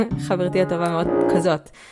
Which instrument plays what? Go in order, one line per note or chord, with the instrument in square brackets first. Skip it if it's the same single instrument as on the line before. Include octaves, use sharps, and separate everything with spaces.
[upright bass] D3
[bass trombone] G#3
[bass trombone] A#1 [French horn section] C#4 D#4 G#4 [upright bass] F4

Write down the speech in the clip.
חברתי הטובה מאוד כזאת,